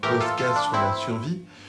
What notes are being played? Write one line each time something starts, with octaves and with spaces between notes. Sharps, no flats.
A2 E3 A3 G4 A#4
F4 A4
F4 A4
D4
C4 E4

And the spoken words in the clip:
podcast sur la survie?